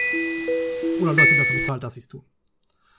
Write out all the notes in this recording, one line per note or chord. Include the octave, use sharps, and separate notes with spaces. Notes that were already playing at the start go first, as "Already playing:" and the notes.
Already playing: B4 B6 D#7
E4
B4
E4
B4 A6 C#7
E4